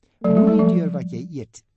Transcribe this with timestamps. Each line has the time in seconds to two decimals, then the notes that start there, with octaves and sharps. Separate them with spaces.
0.24 F#3 A3
0.37 G#3
0.47 G3
0.59 F3